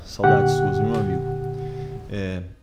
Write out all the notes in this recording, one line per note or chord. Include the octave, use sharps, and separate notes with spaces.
A#2 D3 G4 F#5 F#6